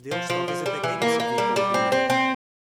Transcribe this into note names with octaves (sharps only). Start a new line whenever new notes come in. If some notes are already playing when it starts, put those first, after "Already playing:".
F3
F3
F3
G3
E3
A#3
A#3
G3
G3
C4
C4
C4